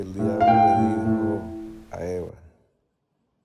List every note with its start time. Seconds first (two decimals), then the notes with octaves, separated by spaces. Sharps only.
0.19 A2
0.41 F5
0.47 A2 G5
0.76 A2
1.05 A2